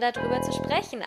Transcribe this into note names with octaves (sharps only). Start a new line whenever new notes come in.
E1 C5 G#5 B5